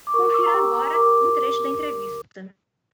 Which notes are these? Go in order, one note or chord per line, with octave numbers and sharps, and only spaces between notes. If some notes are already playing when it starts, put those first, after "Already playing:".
D6
A#4 C#6
D6
E6
A#5
G4 G5
A#5
A#4 D6